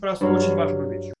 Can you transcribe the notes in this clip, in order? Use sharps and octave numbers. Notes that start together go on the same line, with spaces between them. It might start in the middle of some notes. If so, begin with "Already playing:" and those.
G2 F#3 F5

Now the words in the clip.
прост, очень важную вещь,